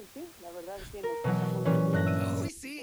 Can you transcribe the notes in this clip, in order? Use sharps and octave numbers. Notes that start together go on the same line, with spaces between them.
A#4
B2 E3 F#3
A#2 E3 C#4
G2 F#6 A#6
E5 D#7